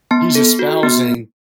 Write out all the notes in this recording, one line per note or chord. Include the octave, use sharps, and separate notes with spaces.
B3 A5
A4
F#4
B3